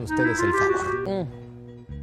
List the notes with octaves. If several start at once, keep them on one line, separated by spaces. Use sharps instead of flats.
D#4
E4
F4
G4
F#4
G4